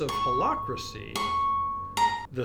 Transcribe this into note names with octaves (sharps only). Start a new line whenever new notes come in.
C#6
C#6
A#5